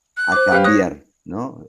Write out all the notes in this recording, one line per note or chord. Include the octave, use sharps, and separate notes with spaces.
F#6
C5 D6
G4 B4 F5
C#5 D#6 F#6 A#6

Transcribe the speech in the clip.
cambiar, ¿no?